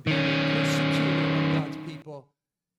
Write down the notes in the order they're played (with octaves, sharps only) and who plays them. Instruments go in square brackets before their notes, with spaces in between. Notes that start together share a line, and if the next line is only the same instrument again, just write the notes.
[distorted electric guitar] D#3 C#4